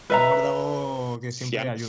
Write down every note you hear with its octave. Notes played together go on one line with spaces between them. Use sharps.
B4 E5 A#5